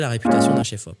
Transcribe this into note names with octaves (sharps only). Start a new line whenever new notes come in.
A#2 G#3 C#4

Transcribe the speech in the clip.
la réputation d'un chef-op.